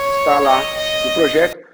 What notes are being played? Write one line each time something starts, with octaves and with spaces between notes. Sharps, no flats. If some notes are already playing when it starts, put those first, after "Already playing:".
Already playing: C#5
D#5
D#5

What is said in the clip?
Está lá no projeto.